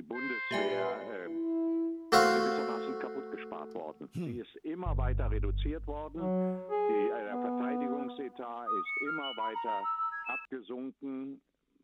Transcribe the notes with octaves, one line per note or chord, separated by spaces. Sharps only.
C5
A#2 G3 G4 B4 E5 G#5 C6
E4
A3 F#4 C5 F5
G1
F#3
G#4
B3
D#6
C#7
F6
F#7
B5
A#5
A#5
E6
E6
G#6
E7